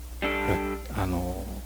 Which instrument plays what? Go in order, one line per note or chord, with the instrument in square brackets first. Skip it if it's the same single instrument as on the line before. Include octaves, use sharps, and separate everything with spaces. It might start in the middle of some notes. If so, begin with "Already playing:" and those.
[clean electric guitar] G3 D4 A4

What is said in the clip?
あの